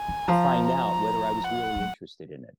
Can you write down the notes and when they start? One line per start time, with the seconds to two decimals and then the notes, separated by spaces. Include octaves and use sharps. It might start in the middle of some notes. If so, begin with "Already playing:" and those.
Already playing: G#5
0.08 D#3
0.28 F3 A#5
0.67 A#5
1.44 F#5
1.76 F#3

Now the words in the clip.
to find out whether I was really interested in it.